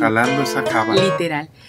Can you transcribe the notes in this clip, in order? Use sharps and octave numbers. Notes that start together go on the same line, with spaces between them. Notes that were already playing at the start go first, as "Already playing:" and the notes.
A3 F4 B4
D#4 E4
D#3 C#5